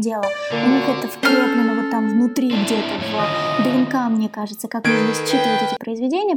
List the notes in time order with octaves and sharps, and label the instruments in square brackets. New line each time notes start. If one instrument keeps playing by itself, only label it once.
[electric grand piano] D5
[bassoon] A#2 [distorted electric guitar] D3 [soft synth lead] A#3
[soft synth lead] F#4
[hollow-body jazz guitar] C#4 [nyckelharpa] A4 [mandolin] C5 F6
[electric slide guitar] C4 D4 E4
F2 A2 C#5
[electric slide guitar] D3 D#3 F4 [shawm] D#5
[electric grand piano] D#3 G#6 D7 [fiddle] A4 B4
[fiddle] B4 G5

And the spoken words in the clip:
дела. У них это вкреплено вот там внутри где-то, в ДНК, мне кажется, как нужно считывать эти произведения,